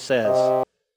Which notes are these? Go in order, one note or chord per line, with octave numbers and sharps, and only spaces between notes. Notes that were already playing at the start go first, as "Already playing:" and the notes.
C3 D#5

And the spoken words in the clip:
says.